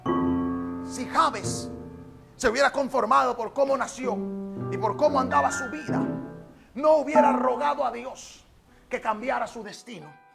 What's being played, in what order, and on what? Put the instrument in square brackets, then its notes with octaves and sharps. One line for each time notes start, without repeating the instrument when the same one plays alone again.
[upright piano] F2 [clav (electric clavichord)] C#3 [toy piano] F4 C#6
[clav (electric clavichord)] E2 A#2
[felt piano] G3
B2 G4
F#2
A6
F6 G6
C3 E3 A3 B3 C#4 D4
[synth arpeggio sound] B3 A4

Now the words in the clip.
Si Javes se hubiera conformado por cómo nació y por cómo andaba su vida, no hubiera rogado a Dios que cambiara su destino,